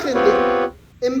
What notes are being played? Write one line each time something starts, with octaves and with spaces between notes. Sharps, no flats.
B3 C4 F4 G4 B4 C#5